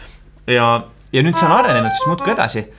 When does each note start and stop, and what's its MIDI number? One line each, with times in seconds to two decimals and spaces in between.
1.34 1.50 64
1.55 1.64 71
1.68 1.80 75
1.84 1.99 79
2.00 2.12 72
2.20 2.34 61